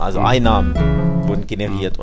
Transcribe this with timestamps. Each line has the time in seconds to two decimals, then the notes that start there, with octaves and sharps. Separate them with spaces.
0.23 A#2
0.44 D2 B3
0.75 B1 C#3 E3 E5
0.98 F3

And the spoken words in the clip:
Also hm. Einnahmen wurden generiert hm.